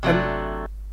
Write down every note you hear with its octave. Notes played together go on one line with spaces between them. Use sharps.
C3 F#3 A3 D4